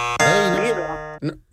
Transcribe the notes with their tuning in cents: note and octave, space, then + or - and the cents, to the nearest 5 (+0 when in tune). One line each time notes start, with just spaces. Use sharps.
D#3 -30 F5 -5